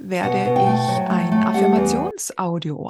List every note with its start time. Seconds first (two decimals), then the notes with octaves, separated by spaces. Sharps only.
0.23 B2 F#5
0.45 B2
0.56 G5
0.66 A3
0.88 F#3
1.10 A3
1.32 A3
1.54 G3 F#5
1.76 E2